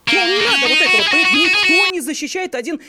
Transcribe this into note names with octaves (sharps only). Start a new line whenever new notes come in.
A#3
D#4
C#4
D#4
F#4
E4
G#4
F#4
F#4
G#4
F#4
G#4
F#4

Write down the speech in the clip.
Ну не надо вот это вот, понимаете, никто не защищает один.